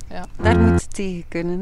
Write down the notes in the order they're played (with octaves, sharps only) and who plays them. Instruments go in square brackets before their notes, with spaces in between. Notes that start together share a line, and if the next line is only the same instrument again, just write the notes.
[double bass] F2